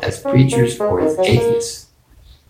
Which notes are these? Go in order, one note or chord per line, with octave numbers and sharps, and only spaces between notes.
C#4
A#3
G#3
D#3
F#3
A#3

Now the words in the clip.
as preachers or as atheists.